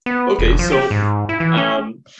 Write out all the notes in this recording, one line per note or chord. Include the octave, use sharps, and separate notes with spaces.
B3
E1
F3
G4
G#2
E4
E3
C#4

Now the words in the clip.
Okay, so um,